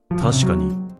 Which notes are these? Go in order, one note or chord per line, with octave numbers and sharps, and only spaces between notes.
F3
C#3
C3
F#3